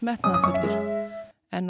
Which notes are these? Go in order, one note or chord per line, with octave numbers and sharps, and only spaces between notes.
F#2 D#6
D#6
F#2 C#6
E5
G#3